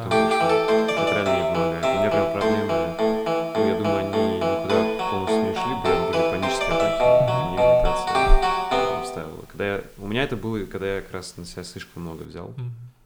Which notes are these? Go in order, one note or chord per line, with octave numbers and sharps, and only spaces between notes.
A2 G4
G4
E3
A4
A2 C5
D5
E3
D5
C3 E5
E3
C3 E5
E3
A2 C5
E3
A2
E3
A2
E3
A2
E3
A2 B4
F#3
A2
F#3
C3 A4
E3 B4
C3 C5
D5
E3
E5
B2
F#3
B2
F#3
F#4
C3 G4
F#3 F#4
C3 B3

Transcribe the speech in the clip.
этому пришел. Это реально мне помогает. У меня прям проблемы, ну, я думаю, они никуда полностью не ушли, прям были панические атаки, и Мгм. мне медитация прям устраивала. Когда я... У меня это было, когда я как раз на себя слишком много взял, Мгм.